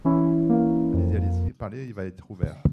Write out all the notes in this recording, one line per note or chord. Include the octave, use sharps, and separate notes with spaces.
E3 C#4 E4
A#3
F2